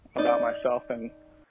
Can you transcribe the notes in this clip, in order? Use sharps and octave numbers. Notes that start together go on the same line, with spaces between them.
D#4 D5